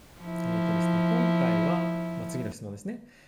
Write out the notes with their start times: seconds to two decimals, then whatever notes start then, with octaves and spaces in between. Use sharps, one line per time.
0.21 F3 E4